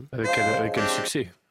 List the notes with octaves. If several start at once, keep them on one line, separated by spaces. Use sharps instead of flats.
C#3 F3 G#3 C5
C4 D4 G4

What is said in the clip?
Avec quel, succès?